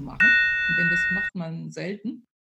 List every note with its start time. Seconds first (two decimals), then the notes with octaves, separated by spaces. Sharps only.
0.20 F#6 A#6 E7